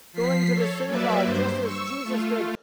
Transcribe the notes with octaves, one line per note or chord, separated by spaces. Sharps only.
F3 B6 C7
A4 C#5
F#3 A#3 B4 D5 E5
G2 C5
C#6 E6
A3 F4